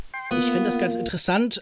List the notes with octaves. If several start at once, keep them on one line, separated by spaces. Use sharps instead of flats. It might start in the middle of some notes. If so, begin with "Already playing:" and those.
G5 C6
A#3 B3 F4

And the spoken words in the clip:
Ich finde das ganz interessant.